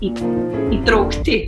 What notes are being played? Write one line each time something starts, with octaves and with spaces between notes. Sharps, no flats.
A#2
F3 A#3 D#4
F3
A3 C#4 E4 G#4
C3
F3 A#3
D3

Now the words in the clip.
į, įtraukti,